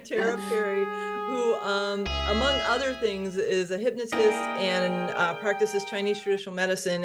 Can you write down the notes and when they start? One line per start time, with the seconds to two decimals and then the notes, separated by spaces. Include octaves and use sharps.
0.18 G3 G#4
2.06 C#2 G#4 E5
4.12 A#3 E4 G#4 A#4 D5 D#5 F5 G5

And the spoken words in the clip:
Tara Perry, who, um, among other things, is a hypnotist and uh, practices Chinese traditional medicine.